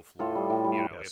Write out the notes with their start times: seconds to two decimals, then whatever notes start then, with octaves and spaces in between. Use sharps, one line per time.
0.19 A2 F4 A4
0.35 G3
0.50 A2
0.64 G3